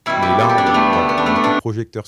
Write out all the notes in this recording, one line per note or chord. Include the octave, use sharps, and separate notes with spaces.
B2 G3 E4
G4
A4
G4
D4
B3
A3
B3
B3
D4
A3
B3
B2 D4